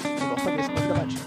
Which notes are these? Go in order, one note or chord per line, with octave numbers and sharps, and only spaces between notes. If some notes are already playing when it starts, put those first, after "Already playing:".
D4
C#4
C#4
D4
C#4
D4